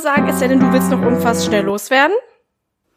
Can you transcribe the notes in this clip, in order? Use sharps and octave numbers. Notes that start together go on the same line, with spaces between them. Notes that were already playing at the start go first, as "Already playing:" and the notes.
F#2 F#3 C4 G4 C5
F#2 F#3 C4 G4 C5
F#2 E3 B3
E3 B3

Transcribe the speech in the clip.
sagen, es denn, du willst noch irgendwas schnell loswerden.